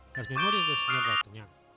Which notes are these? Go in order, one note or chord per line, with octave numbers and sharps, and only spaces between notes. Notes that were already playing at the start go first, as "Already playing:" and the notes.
A6
C#6 D6 G6 D7 G7
F7
D#6 F6 F#6 C7 D7
D#6 A#6 F7